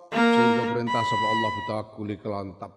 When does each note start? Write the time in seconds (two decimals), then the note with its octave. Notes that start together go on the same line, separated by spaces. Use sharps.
0.12 A#3 A#4
0.88 B5